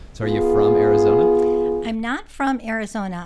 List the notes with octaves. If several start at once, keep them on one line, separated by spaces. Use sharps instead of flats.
B3 F4 G#4